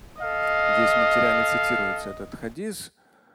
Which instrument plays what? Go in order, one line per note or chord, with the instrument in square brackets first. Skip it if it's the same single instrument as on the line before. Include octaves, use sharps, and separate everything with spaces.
[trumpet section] A4 F5 [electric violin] D#5